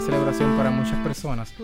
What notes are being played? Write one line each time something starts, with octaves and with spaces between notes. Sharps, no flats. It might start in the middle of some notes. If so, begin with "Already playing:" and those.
Already playing: A3 G4
E4
A3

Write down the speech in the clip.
celebración para muchas personas.